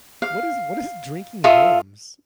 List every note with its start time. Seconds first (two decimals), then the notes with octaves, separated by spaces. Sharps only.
0.22 F5
1.44 F4 A4 E5 D#6